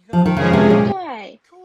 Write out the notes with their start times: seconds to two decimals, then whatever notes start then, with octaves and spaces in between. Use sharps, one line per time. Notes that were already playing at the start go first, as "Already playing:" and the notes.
0.13 F3
0.26 D#3
0.37 C#3 F3 G#3 C#4 G#4
0.53 C3
0.70 A#2